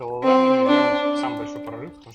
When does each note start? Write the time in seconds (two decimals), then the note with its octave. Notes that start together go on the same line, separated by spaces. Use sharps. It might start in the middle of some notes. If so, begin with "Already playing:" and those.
0.24 C4
0.67 D4